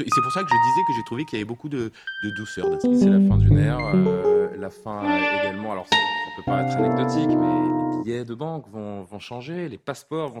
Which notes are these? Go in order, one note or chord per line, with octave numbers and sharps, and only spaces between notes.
D#6
A#5
G6
G4
B3
G3
G#1
D3
C7
F#3
A4
G#4
D4
A#5
C3 C4 D4 F5 F#5
B3 D4 E4 A4 A#4 C#5
D#4
D4 D#4 F4